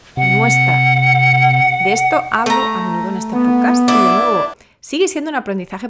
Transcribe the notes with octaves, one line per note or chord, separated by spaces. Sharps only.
C3 F#5
A3 A#5
B3
D4 E4